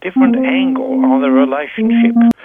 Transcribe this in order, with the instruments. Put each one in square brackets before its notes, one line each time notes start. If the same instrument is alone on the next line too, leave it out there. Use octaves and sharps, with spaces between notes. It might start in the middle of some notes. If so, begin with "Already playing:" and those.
[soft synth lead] C4
A#3
C4
A3
A#3
A#3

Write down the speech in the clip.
different angle on the relationship